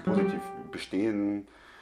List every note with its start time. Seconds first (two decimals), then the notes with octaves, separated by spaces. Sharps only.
0.07 F#3
0.12 G3
0.17 G4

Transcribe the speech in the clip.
so positiv. Bestehen,